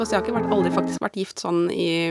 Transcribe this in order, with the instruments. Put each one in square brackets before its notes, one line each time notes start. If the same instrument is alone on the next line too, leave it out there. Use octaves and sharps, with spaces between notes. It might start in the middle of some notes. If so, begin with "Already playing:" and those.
Already playing: [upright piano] D#2
A3
F2 G#4
G#4
F2 G#4
D#4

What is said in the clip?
Altså, jeg har ikke vært, aldri faktisk vært gift sånn i,